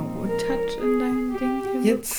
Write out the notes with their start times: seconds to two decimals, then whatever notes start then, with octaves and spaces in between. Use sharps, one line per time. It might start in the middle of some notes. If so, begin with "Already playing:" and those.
Already playing: A#2 F3 G#3 C4 D#4
0.26 A#4
0.79 G#4
1.31 G4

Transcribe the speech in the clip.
Rottouch in deinem Ding hier Jetzt